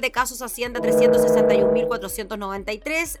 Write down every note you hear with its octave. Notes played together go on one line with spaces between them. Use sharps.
D#3 E3 A3 B4